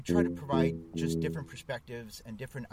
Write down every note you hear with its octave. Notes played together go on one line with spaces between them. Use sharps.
F2
E2
E2